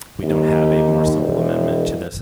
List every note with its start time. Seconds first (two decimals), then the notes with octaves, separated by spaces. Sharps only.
0.23 D#2
1.18 E1